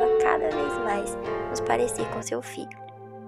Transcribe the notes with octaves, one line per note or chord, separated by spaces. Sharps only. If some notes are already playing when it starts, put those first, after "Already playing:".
Already playing: A2 F#3 A3 F#4
A#2 G3 A#3 F4
A2 F3 G#3
B2 G#3 F4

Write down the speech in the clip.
a cada vez mais nos parecer com seu Filho.